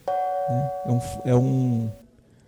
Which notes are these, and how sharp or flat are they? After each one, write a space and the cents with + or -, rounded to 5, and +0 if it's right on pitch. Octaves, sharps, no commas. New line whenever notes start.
C#5 +35 F#5 +0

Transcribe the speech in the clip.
né? é, um, é um,